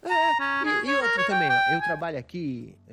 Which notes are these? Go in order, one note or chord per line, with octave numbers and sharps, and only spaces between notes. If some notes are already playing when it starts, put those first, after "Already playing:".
A#5
C#4
G#4
C#5
A#4
C#5
G5
G5
G#5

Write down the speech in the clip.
É, e, e outra também, eu trabalho aqui,